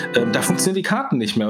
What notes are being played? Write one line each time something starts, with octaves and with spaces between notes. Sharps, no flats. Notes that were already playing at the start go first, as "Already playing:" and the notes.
Already playing: D3 F3 C4 G4 B4
E3 G3
C3 E3